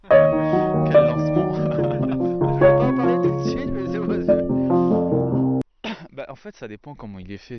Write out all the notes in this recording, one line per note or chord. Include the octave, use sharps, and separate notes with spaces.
D#2 C#5 D#5
D#3
F#3
D#2
D#2 D5
D#3
F#3
D#2
C#2
C3
F3
C#2
C#2 C#5
C3
F3
C#2
F2
C3
F3
F2
F2 D5
C3
F3
F2
C2
C3